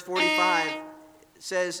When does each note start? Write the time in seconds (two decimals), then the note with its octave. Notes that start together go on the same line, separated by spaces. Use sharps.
0.16 D#4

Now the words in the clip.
45, it says,